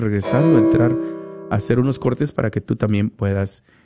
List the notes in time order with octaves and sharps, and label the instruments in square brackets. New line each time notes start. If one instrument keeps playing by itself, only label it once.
[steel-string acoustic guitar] E3 G3 E4 C#5 D#5